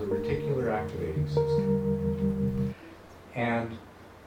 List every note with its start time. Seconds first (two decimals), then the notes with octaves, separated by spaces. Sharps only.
0.11 A3 A#4
0.33 D3
0.53 F2
0.75 F2
0.95 F2
1.16 D3
1.37 E2 A#4
1.58 G3
1.79 E2
2.00 E2
2.22 G3
2.43 C3